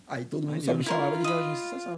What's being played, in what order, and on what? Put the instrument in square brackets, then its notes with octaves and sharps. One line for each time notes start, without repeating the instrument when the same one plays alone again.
[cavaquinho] E4 A#4 C6 [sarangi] F4
[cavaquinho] D#5 B5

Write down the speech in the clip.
Aí todo mundo só me chamava de Jorginho Sensação,